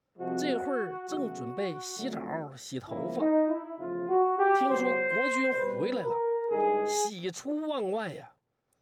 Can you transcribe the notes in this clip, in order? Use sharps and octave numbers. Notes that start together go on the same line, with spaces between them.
C2 C3 F3 G#3 F#4
E2 C#3 F#3 A3 F#4
F2 D3 F#3 A3
E2 C#3 F3 A#3 E4
D#4
E4
E2 C#3 F3 A3 F4
F#4
G4
C#2 B2 F#3 C5
C2 B2 G3 B4
A#4
G2 D#3 G#3 G#4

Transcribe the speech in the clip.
这会儿正准备洗澡洗头发，听说国君回来了，喜出望外呀！